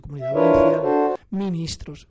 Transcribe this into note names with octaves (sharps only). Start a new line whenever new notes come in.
E5
D4 E4 F4 A#4 B4 C#5
D4 F#4 A4 C5